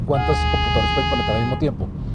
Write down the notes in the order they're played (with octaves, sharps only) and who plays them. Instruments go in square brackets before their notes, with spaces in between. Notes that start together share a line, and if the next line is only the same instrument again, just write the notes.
[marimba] D2 [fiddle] G#4